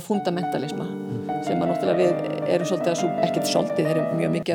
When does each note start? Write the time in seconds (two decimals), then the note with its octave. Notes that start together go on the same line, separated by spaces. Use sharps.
0.14 D3 F#5
0.33 D3
0.43 F#5
0.53 A#3
0.71 G3
0.90 D3
1.09 D3
1.29 D#3 F#5
1.47 D#4 F5
1.66 C4 E5
1.85 G#3 D5
1.93 D#5
2.02 D#3 D5
2.23 D#4
2.42 D3 D5
2.61 D#4 D#5
2.80 B3 E5
2.98 G3 F5
3.17 D3 E5
3.37 D#4 D5
3.55 E3 D5
3.70 D5
3.75 E3
3.85 D#5
3.94 B3 E5
4.13 G3